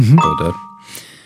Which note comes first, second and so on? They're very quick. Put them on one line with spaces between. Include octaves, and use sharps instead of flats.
A#5 D#6 D6